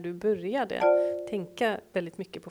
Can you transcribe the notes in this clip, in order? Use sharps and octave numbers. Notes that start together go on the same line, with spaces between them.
F4 C5 D5 F#5 A5